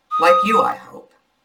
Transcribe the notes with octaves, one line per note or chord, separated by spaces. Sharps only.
D#6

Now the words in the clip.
like you, I hope,